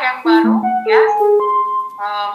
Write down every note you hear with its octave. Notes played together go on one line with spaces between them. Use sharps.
E4
A3
F#5
A4
G#5
G#4
C6